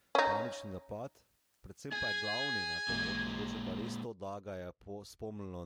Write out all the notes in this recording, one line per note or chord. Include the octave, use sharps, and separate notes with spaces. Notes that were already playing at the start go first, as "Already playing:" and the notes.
C#4 D#4
G#4 G#5
A1 A#2 G#3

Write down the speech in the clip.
panični napad. Predvsem pa je glavni ne, povod, mogoče pa res to, da ga je po, spomnilo